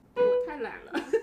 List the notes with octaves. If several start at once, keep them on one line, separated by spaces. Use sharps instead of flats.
B4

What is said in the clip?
我太懒了，